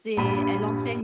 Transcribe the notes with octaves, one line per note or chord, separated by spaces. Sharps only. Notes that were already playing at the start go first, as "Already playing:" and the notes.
A#1 G2 G4 B5 D#7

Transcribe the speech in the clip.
et elle enseigne